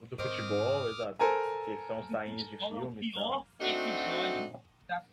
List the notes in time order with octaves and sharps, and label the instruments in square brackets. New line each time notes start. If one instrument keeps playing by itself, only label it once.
[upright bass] G#2 [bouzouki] D#3 C4 [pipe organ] D6 D#6 F6
[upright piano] A4 A#4 C5 G#5 A#5
[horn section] A3 C4 D4 D#4 F#4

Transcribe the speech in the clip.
O do futebol, exato. Que são os tains de é o filme tal. pior episódio da.